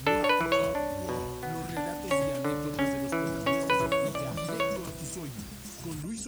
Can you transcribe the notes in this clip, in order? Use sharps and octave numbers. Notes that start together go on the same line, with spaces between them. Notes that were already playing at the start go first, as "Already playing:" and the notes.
D4 A4
C#5
B4
E3
C#5
D4
B2
B3
D4
C#4 C#5
D3
C#4
E3
C#4 C#5
B4
E3
C#5
C#4 D5
D5
E3
C#5